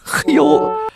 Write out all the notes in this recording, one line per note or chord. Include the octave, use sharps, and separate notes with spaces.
F#3 A4